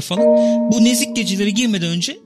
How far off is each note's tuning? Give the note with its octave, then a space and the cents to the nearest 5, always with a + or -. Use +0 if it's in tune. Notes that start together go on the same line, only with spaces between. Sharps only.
A#3 +0 A#4 +0 D#5 -25